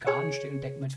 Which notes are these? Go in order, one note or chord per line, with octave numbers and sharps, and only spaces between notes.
G#4 C#5